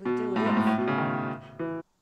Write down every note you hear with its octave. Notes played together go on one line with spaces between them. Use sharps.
B2
A2
G#2
A2
A2
B2
C#3
D#3
E3